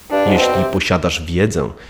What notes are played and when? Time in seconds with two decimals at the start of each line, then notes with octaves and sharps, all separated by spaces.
0.11 G2 D4
0.26 G#2
0.38 B2 C4
0.54 C3